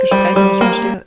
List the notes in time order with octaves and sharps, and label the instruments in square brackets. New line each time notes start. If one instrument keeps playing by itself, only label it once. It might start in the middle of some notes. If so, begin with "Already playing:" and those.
Already playing: [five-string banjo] C5
G3
G3
A#3